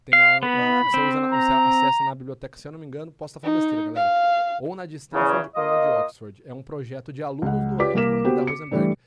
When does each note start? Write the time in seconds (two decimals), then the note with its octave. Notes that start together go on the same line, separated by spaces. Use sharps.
0.13 F5
0.43 B3 B5
0.94 C4
1.32 A#5
3.43 D#4
3.96 F5
5.14 E2 C#3
5.56 A#3 F4 D#5
7.42 C#2 F#5
7.79 F4 G4 B4 D5 D6 B6
7.94 C2 A#3 A#4 E7
8.24 B3 F#4 G4 C5
8.47 C#7
8.71 E3 G3 A3 D4